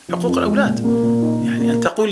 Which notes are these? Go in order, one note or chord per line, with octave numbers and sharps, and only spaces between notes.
F3
F2
G#3
A#2
A#3
A#2
D#4
A#2
A#3